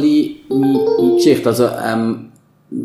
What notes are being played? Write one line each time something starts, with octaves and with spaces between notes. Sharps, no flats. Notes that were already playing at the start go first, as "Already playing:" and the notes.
G4
G5
A4
A#4
F4